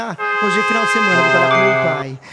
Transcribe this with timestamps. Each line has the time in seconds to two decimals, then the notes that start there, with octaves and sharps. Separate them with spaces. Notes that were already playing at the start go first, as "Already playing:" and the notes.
0.20 G#4 C5
1.12 C3
1.51 F#5 D6 C7